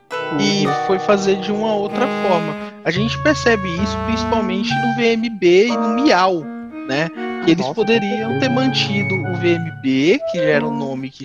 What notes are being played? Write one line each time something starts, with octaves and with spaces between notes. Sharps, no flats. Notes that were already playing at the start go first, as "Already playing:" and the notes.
B2 D#3 A4 B4 E5
F#4 D5 D#5
G#3
E1 C#3 C#5
A1 E2 G3 A3
A#3
C#3 G5
A#3 D#4 D5 C#6
A#3
D#4
A#3 F#4
G5
A2 C#3
C#7
F#5
E5
C5
A#3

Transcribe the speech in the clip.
Tudo. e foi fazer de uma outra forma. A gente percebe isso principalmente no VMB e no Miau, né? Que ah, eles nossa, poderiam ter mantido o VMB, que já era um nome que